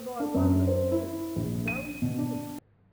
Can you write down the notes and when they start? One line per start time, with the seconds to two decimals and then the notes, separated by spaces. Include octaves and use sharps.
0.20 D4
0.34 F#2
0.67 C5
0.92 E4
1.36 A#1
1.68 D#7
2.02 B2
2.18 D4